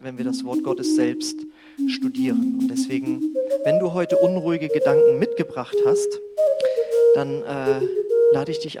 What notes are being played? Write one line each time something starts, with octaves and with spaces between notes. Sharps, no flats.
A#3
C4
D#4
F#4
D#4
C#4
C4
C4
C4
A#3
C4
C4
C4
C#4
D#4
D#4
C5
C#5
D#5
C#5
A#4
C5
A#4
G#4
D#5
C#5
C5
A#4
A#4
G#4
F#4
G#4
A#4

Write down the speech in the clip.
wenn wir das Wort Gottes selbst studieren. Und deswegen, wenn du heute unruhige Gedanken mitgebracht hast, dann äh, lade ich dich